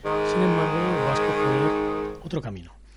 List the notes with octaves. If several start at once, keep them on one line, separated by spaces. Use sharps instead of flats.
G#2 D#3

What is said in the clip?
sin embargo, va a escoger otro camino.